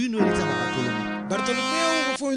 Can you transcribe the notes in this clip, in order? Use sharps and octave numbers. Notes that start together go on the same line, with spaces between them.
G#1 G#2 F3 G#3 D#4
C4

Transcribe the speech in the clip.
you know anything about Bartholomew? Bartolomeu foi